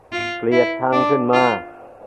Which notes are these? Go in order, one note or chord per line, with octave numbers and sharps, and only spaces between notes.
F4
E4
D4
F4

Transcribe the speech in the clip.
เกลียดชังขึ้นมา